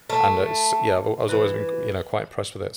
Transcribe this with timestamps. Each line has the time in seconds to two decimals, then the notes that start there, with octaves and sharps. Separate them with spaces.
0.10 A3
1.29 E3